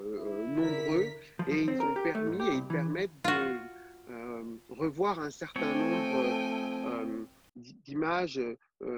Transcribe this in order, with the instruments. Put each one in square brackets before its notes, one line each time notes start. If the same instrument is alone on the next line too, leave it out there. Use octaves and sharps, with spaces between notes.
[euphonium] E4
[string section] D3 A#4 B6
[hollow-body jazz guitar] F3
F3
C4
A#4
G4
A3
G#2
G4
C2
E3
[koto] F4 F#4
[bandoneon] F3 [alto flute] A3 [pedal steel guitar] C4 C#5 [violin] G5 G#5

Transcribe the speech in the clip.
nombreux et ils ont permis et ils permettent de revoir un certain nombre d'images